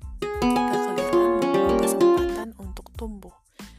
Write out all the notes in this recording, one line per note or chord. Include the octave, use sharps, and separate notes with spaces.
G#4
B3
G#5
G#4
C#5
F4
C#4
G3
A#3
A5
F4
F4